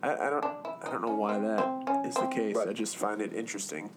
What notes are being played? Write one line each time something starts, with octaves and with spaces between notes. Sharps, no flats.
D4
E4
D#4
C#4
C4
C4
C#4
C4